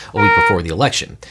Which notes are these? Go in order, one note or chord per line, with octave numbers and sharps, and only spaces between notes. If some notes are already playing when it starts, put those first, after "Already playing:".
A#4